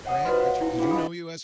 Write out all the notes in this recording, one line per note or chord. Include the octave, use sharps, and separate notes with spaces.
C#5 E5 F#5 G5 A5 D#6
F4 F#4 B4 C5 D#5 C6
C#5 F5 F#5
E4 G5
D4 F4 G#4 E5 F5 G5
D#5 F5 G#5 B5 D#6